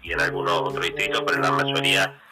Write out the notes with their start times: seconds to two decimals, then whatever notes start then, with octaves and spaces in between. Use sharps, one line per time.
0.14 C#3 A4
0.34 G#4
0.54 G4
0.73 G#4
0.92 D3 A4
1.07 G#4
1.19 G#4
1.32 C#3 G4